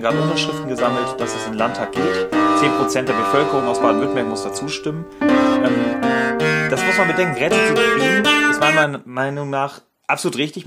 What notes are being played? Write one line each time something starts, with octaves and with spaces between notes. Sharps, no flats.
D#3 D4
A#2
C3
A2
G2
F#2
G2 D#4
G2
D4
D4
A2 C4
A#2
C3 A#3
D#3
F#3
G3 A3
A#3
C4
D4
D#4